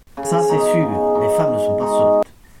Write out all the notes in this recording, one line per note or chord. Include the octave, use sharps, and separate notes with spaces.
C#3
F#3 B3 D#4
C#3
F#3 B3 D#4
G#2
G#3 D#4 F#4